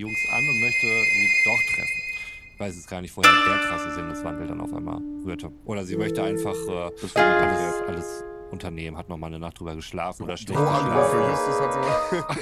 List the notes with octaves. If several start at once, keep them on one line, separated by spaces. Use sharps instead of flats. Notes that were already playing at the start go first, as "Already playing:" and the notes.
C7 D#7
D4 D5 E6
E3 A4
F4 G#4 D#5
D3 A#3 D#4 B4
G#4 C#5 D5
D#5 D#6